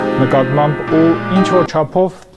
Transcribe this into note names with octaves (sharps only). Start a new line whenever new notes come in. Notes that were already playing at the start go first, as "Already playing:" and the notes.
Already playing: C3 F3 G#3 D#4 G4
A#2 G#3
D#4 G4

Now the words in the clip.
նկատմամբ ու ինչ որ չափով